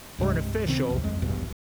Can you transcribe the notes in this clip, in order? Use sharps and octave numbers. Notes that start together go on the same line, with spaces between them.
C2 G2 C3 G#3
C3 D#3 G3 C4
B1 E2 F3
F2 G#3
A#1 E2 G2 B2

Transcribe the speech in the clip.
or an official,